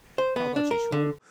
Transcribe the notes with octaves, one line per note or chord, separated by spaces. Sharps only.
C5
B3
D4
A#4
D3